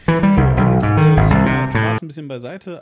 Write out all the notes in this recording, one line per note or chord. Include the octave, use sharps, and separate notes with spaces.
E3
G3
C2
B1
G#2
D#3
G#1
C2
C3
A2